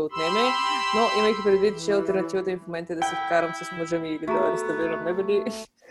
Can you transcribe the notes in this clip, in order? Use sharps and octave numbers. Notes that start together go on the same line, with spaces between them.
G4 B5 C6 E6
E3
E4 G5
A3 B3 F#4 G#4 A#5